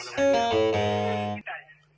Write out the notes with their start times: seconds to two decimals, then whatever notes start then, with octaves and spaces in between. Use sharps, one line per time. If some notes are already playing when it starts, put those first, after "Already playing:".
0.18 C#4
0.34 A#3
0.51 A2
0.73 G#2